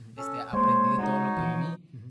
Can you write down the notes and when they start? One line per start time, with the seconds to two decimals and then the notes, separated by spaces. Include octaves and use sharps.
0.17 C#4 A4
0.53 G#3 A#3 C5 C#5
0.98 G#3 D#4 F#4
1.37 E3 F3